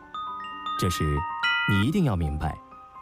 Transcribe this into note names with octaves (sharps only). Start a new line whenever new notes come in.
D#6
A#6 F7
D#6
A#6 F7
A#5
F6 B6 D#7 F#7